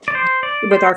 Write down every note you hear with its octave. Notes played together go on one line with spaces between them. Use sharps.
D5
C5
D5
C5